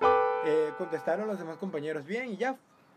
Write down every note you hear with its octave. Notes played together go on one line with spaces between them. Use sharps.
A4 B4 G5 D6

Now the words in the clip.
Eh, contestaron los demás compañeros bien y ya